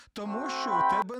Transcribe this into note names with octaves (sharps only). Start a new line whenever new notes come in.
A3 C4 F#4
G5 B5